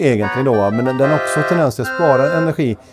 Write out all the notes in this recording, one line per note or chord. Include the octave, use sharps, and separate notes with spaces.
B3 B4 C#5 A#5
D5 G5
E5
G4 A#5
F4 G4 C5 D#5 E5
C4 C5 F6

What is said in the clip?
egentligen då, va? men den, den har också tendens till att spara energi